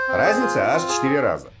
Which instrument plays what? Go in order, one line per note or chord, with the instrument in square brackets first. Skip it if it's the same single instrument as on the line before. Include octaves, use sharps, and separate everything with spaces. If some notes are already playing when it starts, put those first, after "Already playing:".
Already playing: [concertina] C5
C4
G#4
F4
C4
F4
G#4
C4
C4